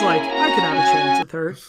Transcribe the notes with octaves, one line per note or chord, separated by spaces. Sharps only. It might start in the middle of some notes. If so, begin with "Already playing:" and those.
Already playing: A#3 C#4 E4 G#4 G#5
C#4 F#4 A#5
G#5